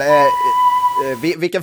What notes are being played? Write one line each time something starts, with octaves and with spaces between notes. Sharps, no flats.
B5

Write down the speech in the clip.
eh, Eh, vilken